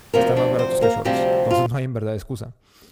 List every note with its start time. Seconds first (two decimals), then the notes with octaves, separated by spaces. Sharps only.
0.14 D2 C3 F3 A#3 C4 A#4
0.36 D4 D5
0.59 C4 C5
0.81 A#3 A#4
1.05 D2 C3 F3 G3 C4 G4
1.51 F4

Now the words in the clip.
están más baratos que shorts. Entonces no hay en verdad excusa.